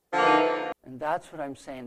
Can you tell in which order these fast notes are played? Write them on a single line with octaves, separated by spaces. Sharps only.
F3 D3 A#3 E3 D#4